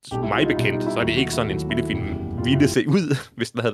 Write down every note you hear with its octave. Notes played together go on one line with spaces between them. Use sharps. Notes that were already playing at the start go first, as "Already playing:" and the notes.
B1 B2 G3 G4
E4
F4
D#4
B1 B2 G3 E4
D#4
E4
D#2 D#3 F#3 A3 F#4
F#4
E4
D#2 D#3 F#3 A3
E4
F#1 E2 B2 G3
F#1 E2 B2 G3 F4
E4